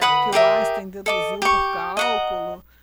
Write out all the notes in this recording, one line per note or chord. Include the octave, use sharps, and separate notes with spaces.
B4 F#5 B5 D#6
G4 G#4 A#4 E5
A4 D#5 D6
G4 C#6
D#5 F#5 A#5